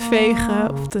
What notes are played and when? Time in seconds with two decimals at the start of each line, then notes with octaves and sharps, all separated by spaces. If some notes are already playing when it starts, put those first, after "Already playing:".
Already playing: A#3
0.69 C#3